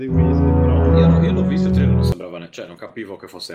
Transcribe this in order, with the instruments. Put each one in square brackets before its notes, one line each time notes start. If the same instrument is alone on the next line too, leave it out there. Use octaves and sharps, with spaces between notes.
[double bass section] E2 C#3
E3
F#3
E2 B2